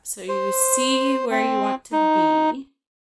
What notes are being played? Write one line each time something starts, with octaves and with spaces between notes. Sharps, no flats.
C5
C4
D#4